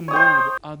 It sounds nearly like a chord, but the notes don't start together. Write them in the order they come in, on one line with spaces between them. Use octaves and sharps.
C#5 D#6 G5 C5